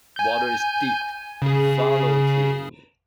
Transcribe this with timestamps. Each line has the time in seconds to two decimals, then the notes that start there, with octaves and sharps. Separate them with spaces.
0.16 G#5 G6
1.42 C#3 G#4